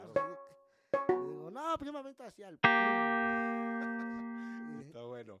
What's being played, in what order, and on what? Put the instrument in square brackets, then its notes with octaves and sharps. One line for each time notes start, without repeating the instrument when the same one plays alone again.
[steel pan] C#5
C#5
F#4
[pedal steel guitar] A#3 G4